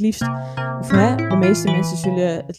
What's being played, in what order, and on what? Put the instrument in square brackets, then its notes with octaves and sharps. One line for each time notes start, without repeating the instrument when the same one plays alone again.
[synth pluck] C3 A#3
C3 A#3
C#4
A2 C4
E4
E3
F4
E3 B4
C#3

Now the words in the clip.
liefst of hè, de meeste mensen zullen het